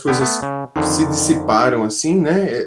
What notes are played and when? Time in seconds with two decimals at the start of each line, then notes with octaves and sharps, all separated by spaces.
0.08 D3 B3 G4
0.21 A3 B3
0.42 C#3
0.76 F2 D3 D#3 D#4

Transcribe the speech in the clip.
coisas se dissiparam assim, né?